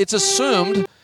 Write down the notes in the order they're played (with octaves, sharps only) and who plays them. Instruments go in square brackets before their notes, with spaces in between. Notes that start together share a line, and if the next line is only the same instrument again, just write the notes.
[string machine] G4